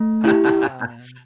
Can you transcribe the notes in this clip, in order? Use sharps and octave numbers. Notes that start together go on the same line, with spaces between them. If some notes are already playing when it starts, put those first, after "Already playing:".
Already playing: A3
E4 G4